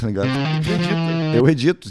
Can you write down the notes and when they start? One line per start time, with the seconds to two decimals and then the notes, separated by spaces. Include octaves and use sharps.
0.23 C3
0.35 C#3
0.45 D#3
0.67 F3
0.78 F3
0.90 E3
1.22 D#3